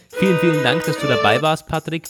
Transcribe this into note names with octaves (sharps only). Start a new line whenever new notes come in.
D#4 B4
A3 D5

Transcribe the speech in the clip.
Vielen, vielen Dank, dass du dabei warst, Patrick.